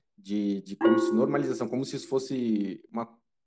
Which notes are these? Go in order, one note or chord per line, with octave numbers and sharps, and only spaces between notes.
D4 E4 F4 G4 C5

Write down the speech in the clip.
de, de como se normalização, como se isso fosse uma,